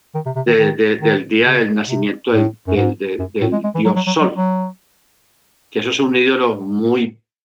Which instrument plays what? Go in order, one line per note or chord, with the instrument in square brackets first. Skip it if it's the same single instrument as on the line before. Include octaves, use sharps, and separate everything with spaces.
[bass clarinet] D#3
C3
C3
D#3
D#3
D#3
C#3
C3
A2
F#2
G#2
F#2
A2
G#3
G#3
E3
F#3
F#3
F#3
F#3
F#3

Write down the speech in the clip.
del día del nacimiento del, del, dios Sol, que eso es un ídolo muy